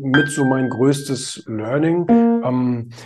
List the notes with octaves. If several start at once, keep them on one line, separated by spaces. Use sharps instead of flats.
G6
A#3